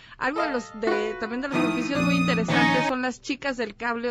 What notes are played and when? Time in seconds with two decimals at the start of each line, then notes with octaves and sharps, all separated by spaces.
0.36 A4 D#5 F5
0.87 F4 F#4 B4
1.52 A2 D#3 F3 D#6
1.95 A#1 F2 D4 D#6
2.48 A#1 D#3 C#4 D#4